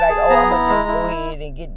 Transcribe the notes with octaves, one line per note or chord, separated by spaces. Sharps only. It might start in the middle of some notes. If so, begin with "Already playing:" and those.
Already playing: A5
G#4
B3 A#5
E4
G#3
E4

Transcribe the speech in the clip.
like, oh, I'ma just go ahead and get